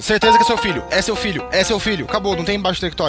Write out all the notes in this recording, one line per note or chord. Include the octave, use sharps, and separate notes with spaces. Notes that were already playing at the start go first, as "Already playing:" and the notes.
B3 A#4 A#5
B3
A#4 A#5
F3
F3
B3
B3
F3
F3
B3
B3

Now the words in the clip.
Certeza que é seu filho. É seu filho. É seu filho. Acabou, não tem embate intelectual.